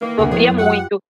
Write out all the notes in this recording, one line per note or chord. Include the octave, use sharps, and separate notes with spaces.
D#3 E3 A#3
D2 C3 F#4 G#4
A2 F3 A#3 B3 G#4
F#2
F4 G4 D#5 F#5